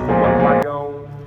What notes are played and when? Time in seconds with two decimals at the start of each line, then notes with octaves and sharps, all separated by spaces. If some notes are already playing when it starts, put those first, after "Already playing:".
Already playing: B1
0.08 A#2 F3 G#3
0.24 B1
0.39 A#2 F3 G#3